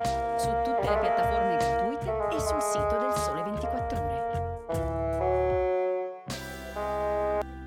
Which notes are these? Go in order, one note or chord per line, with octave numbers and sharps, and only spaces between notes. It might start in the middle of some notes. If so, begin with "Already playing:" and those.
Already playing: A#3
G3
G#3
A3
A#3
A3
G#3
A3
G#3
A#3
E3
F#3
G#3